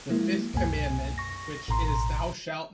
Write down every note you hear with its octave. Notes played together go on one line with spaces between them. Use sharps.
F3 G#3 A#3 E4
C2 F#2 B2 A#3 G#5
C#6 A#6
A1 B2 A#5 C6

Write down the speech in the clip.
the fifth commandment, which is "Thou shalt